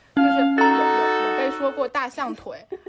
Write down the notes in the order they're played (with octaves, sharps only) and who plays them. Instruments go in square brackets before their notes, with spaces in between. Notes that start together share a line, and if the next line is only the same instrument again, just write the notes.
[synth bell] C#4 [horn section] F5
[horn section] D#4 F#4 A4 [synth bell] A#5 A6